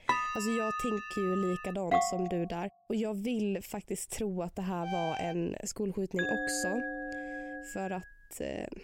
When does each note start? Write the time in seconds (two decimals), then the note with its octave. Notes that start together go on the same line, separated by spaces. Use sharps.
0.09 B5 D#6 A6 E7
1.91 F5 F#5 C#6 D#6
4.84 G5
6.19 D4 C5 F#5 G#6